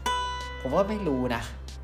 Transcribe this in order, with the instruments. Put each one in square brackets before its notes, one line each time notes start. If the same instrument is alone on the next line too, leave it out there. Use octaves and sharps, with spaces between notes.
[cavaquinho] B4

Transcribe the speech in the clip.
ผมว่าไม่รู้นะ